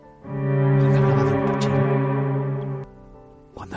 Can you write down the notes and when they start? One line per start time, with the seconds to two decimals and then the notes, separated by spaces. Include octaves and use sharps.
0.24 C#3 G3 G#3